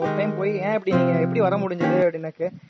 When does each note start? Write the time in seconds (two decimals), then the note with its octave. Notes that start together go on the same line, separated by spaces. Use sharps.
0.02 D#3 G#3 D#4 G4
0.91 C3 F3 C4
1.80 D#3 A#3 C#4 G4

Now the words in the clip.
ஒரு டைம் போய் ஏன் இப்படி நீங்க எப்படி வர முடிஞ்சது? அப்படின்னாக்கு